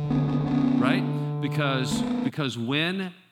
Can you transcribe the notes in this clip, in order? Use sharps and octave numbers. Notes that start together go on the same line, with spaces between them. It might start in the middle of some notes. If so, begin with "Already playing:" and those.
Already playing: D3
B3 C#4
B3 C#4
B3 C#4
A3 B3